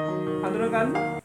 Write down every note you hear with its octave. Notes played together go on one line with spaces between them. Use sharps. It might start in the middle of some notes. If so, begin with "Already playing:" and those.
Already playing: D#3 D#5
F#3
D#3
F#3
D#3
D#3
A#3 F5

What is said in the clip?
හඳුරගන්න